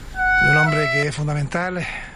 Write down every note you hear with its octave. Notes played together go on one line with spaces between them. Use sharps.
F#5
E5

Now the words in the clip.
de un hombre que es fundamental